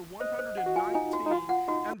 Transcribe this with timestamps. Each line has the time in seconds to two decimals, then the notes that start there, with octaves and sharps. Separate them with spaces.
0.20 C5 D#5
0.39 C5
0.57 F#5
0.66 F#4
0.76 F4 G#5
0.94 D#4 G#5
1.13 F#4
1.26 D#4
1.31 F4 F#4
1.49 F4 F#5
1.68 D#4 F#4